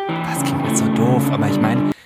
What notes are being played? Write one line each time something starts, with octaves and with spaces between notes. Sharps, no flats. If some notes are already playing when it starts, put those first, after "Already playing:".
Already playing: G4
E3
C#3
A3
C#3
D3
G3
D3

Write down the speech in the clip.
das klingt jetzt so doof, aber ich meine,